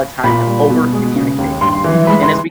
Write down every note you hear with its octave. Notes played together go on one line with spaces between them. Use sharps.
A#2 B5
G3
B2
G#3
C#3
D#2
G2 C6
E3
G#3 B5
C6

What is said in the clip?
the time to over communicate. hmm And as we